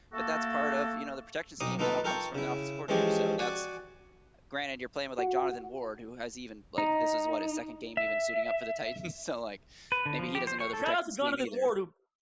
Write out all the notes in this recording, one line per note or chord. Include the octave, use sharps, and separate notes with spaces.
A3 A#3 F#4 A4
B1 D#4 D#5 D6 D#6
A#3 D#4 F4 A4 B4
F4 A4 A#4 G5 C#6
C#3 E4
E3 F3 G#3 C#4 G4 G#4
F#4 D5 F#5 G#5
F#4
D#4
E5
B4
D3
F3
G4
C5
C#6
A4